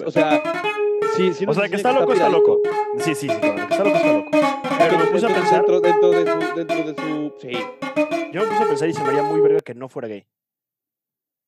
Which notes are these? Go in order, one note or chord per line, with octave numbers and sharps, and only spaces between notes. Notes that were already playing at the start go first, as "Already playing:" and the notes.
D4
D4
E4
F4
G#4
A4
G#4
A4
G#4
F4
G#4
F4
E4
D4
F4
E4
D4
E4
D4
D4
C4
B3
C4
E4
G#4
A4
G#4
F4
G#4
G#4
F4
E4
F4
E4
C4
B3
C4
D4
E4
A4
G#4
A4
G#4
A4
G#4